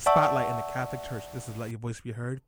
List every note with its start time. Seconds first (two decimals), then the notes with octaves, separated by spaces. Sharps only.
0.06 D5 E5 F#5 A5 C#6 E6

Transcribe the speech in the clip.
Spotlight in the Catholic Church. This is Let Your Voice Be Heard.